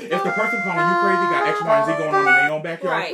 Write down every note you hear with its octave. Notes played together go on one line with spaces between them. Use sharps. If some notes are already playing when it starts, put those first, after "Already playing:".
G4
F5
F4
G#4
A3
D5
G4
F#5